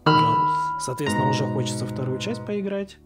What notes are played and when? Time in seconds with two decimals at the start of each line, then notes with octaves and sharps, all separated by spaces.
0.06 D#3 B5 E6 F6
1.06 G#2 B2 A#5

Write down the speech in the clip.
Girls. Соответственно, уже хочется вторую часть поиграть.